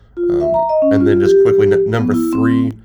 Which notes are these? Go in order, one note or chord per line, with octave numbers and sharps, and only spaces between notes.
F4
E5
A#5
D#5
C#4
F4
G4
G4
B3
E4
C4